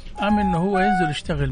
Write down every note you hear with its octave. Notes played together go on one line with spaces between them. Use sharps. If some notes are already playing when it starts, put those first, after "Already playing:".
G#5
F#5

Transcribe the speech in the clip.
أم أنه هو ينزل يشتغل